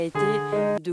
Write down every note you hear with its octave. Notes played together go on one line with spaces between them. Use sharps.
D3 G#4
G#3 D#4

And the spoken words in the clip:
été de